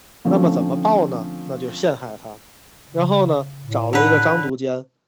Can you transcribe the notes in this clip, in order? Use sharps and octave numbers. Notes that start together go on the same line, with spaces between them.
D3 F3 A3 C4 C#4
C#3
A2
D3 B4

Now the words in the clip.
那么怎么报呢？那就陷害他，然后呢，找了一个张督监，